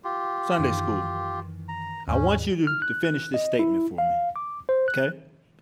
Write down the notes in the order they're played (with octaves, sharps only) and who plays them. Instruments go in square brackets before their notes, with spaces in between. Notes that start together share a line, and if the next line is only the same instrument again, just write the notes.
[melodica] F4 G4
[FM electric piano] F#2 D#3 E3
[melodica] A#5
[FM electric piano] D#2 G#2 [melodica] C#4
[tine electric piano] F6
F#6
F#6
D#5
E4
F5
D6
C5
F#6